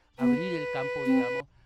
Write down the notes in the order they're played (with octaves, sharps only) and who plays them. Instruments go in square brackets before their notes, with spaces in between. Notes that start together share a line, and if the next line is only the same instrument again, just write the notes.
[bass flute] B3 [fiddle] B4
[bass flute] C4